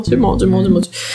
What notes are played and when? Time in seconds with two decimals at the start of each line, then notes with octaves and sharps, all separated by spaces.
0.07 A2 E3
0.21 G1
0.42 A#2
0.66 F1 G#3 A3 B3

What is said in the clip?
dieu, mon dieu, mon dieu, mon dieu.